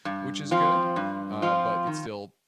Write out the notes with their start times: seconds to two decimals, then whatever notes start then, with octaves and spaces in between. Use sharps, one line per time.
0.05 G2
0.51 F3 C4 F4
0.96 G2
1.42 F3 C4 F4
1.87 D#3